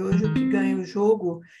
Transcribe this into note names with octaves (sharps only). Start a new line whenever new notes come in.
F3
D#3
C4